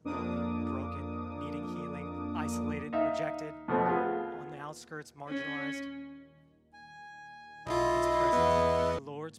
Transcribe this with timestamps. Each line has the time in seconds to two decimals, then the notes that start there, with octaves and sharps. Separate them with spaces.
0.04 F2 A#3 D4 D6 D#6
2.93 D#4 E5 F5
3.68 F2 B2 A3 C4
3.87 B3 F4 G#4
5.28 C#4
6.73 G#5
7.66 B1 E4 F4 D#5
8.33 E2 B3